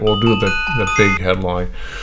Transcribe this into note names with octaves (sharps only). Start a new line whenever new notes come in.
D#6 F#7
A5 E7
F#6 D#7
A5
D#6 D#7
C7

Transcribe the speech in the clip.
We'll do the, the big headline.